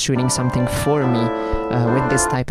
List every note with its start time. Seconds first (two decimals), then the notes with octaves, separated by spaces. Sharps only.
0.15 C3 G3 D4 G4 D5
0.37 C5
0.58 D5
0.79 D5
1.01 A2 F3 B3 E4 E5
1.86 G3 D4 A4 C5
2.07 F4